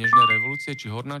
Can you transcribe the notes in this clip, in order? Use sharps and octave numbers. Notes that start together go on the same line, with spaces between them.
A6
D6
F7
C7